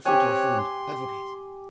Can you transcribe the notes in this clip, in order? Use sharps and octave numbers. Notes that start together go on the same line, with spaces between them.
C4 G4 C#5 G#5 F#6
C6